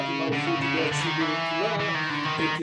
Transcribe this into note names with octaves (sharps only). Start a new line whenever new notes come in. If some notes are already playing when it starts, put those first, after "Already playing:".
Already playing: C#3
D3
C#3
C#3
D3
D3
E3
D#3
E3
E3
D#3
D3
D#3
D#3